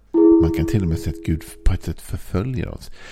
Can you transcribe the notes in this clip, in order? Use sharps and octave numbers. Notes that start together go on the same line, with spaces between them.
E4 G#4